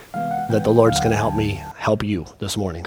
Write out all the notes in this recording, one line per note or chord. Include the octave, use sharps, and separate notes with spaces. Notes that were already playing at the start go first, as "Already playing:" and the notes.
C3 E3 G#3 B3 F5
F#5
C3 E3 G#3 B3 G5
D2 D3 F#3 F5
F#5
G5
G#5
D2 D3 F#3 A5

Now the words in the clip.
that the Lord's going to help me help you this morning.